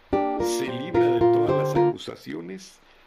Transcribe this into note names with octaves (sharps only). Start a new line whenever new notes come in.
A#3 D4 G4
A#3 F4 A#4
A#2 G4 C5
A#2 F4 A#4
A#2 F4 A#4
D3 G4 C5
A#3 F4 A#4